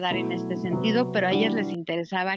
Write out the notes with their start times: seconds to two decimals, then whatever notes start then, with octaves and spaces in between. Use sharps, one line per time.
0.10 B2 F#3 A3 E4
0.71 C3 F#3 B3
1.31 E3 G3 D4 F#4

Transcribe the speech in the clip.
dar en este sentido, pero a ellas les interesaba